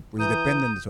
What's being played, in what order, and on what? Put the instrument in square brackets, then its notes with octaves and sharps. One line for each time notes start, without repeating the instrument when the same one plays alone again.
[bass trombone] E3 [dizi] A#5 [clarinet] D#6 [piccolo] G6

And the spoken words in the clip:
pues dependen de su